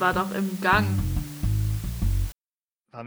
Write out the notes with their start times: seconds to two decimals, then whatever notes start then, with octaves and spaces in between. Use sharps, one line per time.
0.13 G3
0.73 G2
0.98 F1
1.16 D3
1.43 G#1
1.84 A#1
2.02 F#1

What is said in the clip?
war doch im Gang. Waren